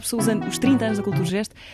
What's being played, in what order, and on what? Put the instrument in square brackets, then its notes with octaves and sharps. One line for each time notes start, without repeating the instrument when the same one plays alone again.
[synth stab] C#3 E3 B3 E4
F#4
A2 F#3 B3 F#4
G4
C#3 E3 G4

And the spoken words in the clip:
porque são os, anos, os 30 anos da Cultura Gesto